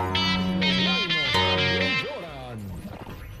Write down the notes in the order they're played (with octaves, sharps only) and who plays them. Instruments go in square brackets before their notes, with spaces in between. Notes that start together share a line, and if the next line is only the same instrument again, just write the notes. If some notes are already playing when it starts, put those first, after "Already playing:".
Already playing: [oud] F#2
[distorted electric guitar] E4
D#4
E4
D#4
F4
F4
D4
[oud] F#2 [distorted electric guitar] D#4
[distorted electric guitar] A#3
C4